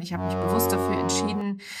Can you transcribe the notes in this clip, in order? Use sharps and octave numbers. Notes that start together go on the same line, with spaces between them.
F#2